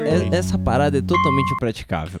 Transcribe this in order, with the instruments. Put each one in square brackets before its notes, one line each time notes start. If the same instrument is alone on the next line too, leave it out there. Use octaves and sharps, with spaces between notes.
[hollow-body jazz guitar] F#2
[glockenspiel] C6 C#6 C7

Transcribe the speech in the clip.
é- essa parada é totalmente impraticável.